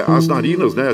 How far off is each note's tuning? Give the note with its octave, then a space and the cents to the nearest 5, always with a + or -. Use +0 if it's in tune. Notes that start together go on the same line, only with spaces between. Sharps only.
E3 -5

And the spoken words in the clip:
as narinas, né?